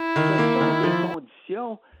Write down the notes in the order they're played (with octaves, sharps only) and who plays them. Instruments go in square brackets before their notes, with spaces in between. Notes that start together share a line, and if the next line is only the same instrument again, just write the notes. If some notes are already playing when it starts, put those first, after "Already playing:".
Already playing: [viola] E4
[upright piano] D#3
A#3
D#3
F3